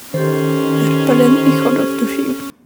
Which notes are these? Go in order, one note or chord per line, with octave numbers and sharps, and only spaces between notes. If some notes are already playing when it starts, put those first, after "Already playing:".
D#3 C#4 G4 A4 C5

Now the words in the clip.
Herpaden i Chodov, tuším.